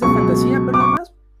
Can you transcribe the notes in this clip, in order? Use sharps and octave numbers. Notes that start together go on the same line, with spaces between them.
C#2 B2 F#3 C#6
D6
C#6